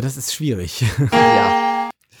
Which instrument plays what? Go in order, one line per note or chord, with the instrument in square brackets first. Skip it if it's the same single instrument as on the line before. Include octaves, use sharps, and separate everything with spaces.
[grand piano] A#3 G#4 [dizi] G5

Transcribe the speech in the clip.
Das ist schwierig. ja.